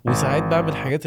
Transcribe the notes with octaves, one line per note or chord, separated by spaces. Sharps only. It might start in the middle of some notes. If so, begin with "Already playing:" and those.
G#1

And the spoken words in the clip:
وساعات بعمل حاجات